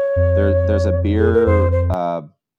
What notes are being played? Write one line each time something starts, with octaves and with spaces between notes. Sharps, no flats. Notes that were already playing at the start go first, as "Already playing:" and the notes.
Already playing: C#5
F2
G#4
A#4
F2 C5
C5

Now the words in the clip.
there. There's a beer uh,